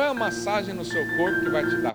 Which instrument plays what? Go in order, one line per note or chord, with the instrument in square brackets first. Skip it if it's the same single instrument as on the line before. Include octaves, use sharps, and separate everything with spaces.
[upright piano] A#2 G6
F3
A#2
A#2
A#2 A6
F3 A6
A#2 G6
F3 F6
A#2 G6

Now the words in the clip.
é uma massagem no seu corpo que vai te dar